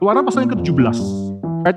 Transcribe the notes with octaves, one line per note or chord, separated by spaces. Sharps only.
F#4
A#2
F2
A#2
G2
E3